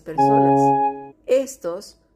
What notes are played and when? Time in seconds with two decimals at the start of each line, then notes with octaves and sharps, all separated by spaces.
0.18 C#3 G#5